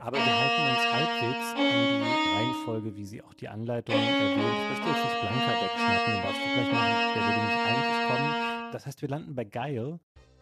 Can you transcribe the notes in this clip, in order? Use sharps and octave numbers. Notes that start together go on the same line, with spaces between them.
A#3
C#4
D#4
C#4
G#3
A#3
A#3
A#3
C#4
A#3
A#3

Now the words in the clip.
Aber wir halten uns halbwegs an die Reihenfolge, wie sie auch die Anleitung erwähnt. Ich möchte jetzt nicht Blanka wegschnappen, den darfst du gleich machen. Der würde nämlich eigentlich kommen. Das heißt, wir landen bei Geil